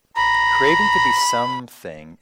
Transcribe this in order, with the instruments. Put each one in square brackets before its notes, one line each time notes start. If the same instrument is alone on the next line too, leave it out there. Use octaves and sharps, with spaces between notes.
[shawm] A#5 [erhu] B5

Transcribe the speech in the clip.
Craving to be something